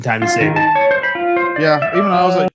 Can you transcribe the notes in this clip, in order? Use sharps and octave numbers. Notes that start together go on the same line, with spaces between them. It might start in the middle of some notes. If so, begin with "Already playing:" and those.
F4
D#3
A5
C#5
C5
B5
F4
C5
D5
E5
D5
F#3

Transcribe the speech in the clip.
time to save him. yeah, even I was like,